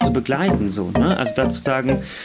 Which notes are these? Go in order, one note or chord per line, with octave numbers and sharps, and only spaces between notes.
D#2 C#3 F3 A#3 F5
D#2 C#3 F3 A#3
D#2 C#3 F3 A#3 D#5
D5
D#5
D#2 C#3 F3 A#3 D5
C#5
C2 C3 D#3 G3 C5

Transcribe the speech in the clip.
zu begleiten, so, ne? Also dazu sagen,